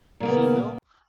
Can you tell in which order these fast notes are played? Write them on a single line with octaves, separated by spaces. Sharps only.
A#2 A#3 C#3 B3